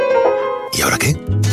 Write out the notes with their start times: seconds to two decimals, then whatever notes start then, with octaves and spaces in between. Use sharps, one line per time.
0.14 A#4
0.25 G#4 B4